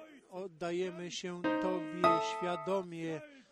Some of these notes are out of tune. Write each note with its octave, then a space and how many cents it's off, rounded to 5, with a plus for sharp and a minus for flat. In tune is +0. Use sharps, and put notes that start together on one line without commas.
D#4 +0 C5 +0
A4 +0 E5 +0 D#6 +0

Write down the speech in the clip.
oddajemy się Tobie świadomie,